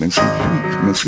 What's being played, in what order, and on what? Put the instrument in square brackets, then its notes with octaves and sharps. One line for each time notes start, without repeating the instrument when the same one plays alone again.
[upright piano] G#1 D#5
G#1
F#3